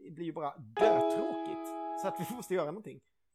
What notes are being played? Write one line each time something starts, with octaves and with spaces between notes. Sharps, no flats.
E4 G#4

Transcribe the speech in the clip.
blir ju bara dötråkigt. Så att vi måste göra någonting.